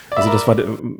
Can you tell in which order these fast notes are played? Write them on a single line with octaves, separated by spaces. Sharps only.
D5 E5 B5 A#4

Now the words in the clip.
Also das war der,